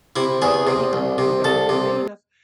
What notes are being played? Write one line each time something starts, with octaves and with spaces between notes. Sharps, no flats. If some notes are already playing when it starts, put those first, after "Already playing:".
C3 E4
E2 G#4
C3
C2
C3
C2 A4
C3